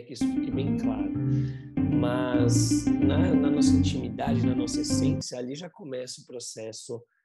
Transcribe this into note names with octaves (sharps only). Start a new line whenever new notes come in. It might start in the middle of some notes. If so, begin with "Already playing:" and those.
C4
D4
A1 A2 C4
A#3
C4
D4
D2 C3
G1 F#2 D3 C4
D4
D4
A#2 C4
A#1
D4
D4
C4
F#1 F#2 D3 D4
C4
C4
D4
C4
F#1 F#2 D3
A1 A2 A#3
C4
D4
D4
G1 G2 D3 C4